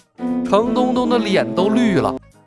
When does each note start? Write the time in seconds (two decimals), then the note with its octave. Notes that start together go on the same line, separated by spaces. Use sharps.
0.19 F2 B3
0.65 F2 A3
0.74 G#2
0.84 F2
1.04 G#2
1.11 A2 G#3
1.56 C3 A3